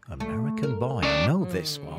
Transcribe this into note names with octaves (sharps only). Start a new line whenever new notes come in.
A3
A#4
C#4 D5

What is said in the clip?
American Boy. I know hmm, this one.